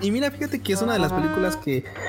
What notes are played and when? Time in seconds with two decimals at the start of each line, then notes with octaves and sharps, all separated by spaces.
0.74 G3
0.86 C4
0.97 F#3
1.09 F#3
1.20 D#4